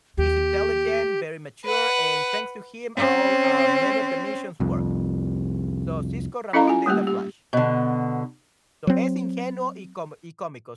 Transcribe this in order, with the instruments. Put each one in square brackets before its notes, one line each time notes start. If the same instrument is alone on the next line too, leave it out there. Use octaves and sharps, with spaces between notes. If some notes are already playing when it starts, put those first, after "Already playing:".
[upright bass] D#2 [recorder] G4
[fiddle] B4 F#5
[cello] C4 C#4
[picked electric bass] C2 F2
[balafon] C#4 E4 A4 D#5 F5 A#5
F4 G#5
G3 A3 A#3 G4
G4
[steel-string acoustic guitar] B2 D3
[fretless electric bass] F#3 C4